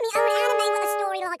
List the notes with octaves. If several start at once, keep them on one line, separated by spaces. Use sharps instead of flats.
G#4 D5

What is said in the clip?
my own anime with a story like